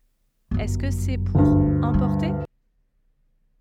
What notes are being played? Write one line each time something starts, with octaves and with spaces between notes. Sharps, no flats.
G1 F#2
D2 G2
G3